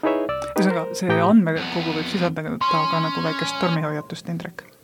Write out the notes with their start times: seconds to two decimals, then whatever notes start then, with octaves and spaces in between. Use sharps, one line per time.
0.03 D#4 E4 G#4 B4 C#5 E5
0.29 C2 D5 E6
0.56 D#4 G4 B4
0.69 A#4 C5
1.09 A2 G4 G5 A#5 D#6
1.56 F2 B3
2.61 C#4 C6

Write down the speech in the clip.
ühesõnaga, see andmekogu võib sisaldada ka nagu väikest tormihoiatust, Indrek?